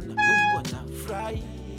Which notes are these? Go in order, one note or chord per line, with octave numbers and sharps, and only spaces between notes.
G#5